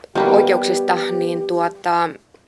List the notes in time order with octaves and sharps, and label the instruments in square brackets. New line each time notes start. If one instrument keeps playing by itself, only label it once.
[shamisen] D#3 A#3 B4 [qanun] G3 [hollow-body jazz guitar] B3 F#4 [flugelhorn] G4